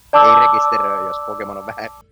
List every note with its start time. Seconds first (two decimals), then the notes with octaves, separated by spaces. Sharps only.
0.13 D5 A5 D6 E6